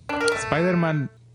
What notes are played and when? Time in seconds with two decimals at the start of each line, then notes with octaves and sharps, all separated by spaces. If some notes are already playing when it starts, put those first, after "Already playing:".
0.09 D4
0.21 A#4
0.32 A3